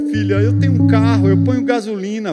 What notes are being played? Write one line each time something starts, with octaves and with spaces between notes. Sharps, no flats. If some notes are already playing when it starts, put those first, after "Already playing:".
Already playing: D4
G#2
G#2
E3
G#2 C#4
G#2
E3